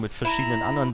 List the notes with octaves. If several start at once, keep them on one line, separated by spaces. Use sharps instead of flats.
E4 A#5